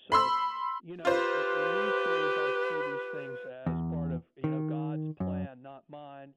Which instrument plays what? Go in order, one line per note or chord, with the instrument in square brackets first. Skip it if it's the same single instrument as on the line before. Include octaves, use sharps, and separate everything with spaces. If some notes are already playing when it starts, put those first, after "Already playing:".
[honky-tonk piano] B5 C6 E6
[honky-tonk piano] F4 C5 [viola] G4 [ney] B4
[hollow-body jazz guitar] E2
D#3
F#2